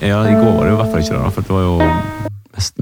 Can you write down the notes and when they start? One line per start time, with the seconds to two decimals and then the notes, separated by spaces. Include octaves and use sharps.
0.25 A3
1.80 D#4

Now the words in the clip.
ja, i går var det jo i hvert fall ikke det, for det var jo mest,